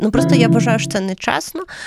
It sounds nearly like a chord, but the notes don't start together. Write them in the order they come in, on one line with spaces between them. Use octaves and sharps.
C#3 E4 E3 F3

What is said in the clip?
Ну просто я вважаю, що це нечесно,